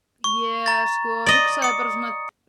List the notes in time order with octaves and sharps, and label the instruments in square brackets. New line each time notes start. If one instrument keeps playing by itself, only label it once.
[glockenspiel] C#6
A#5 A6
[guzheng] D5 D#5
[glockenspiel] D#6 C#7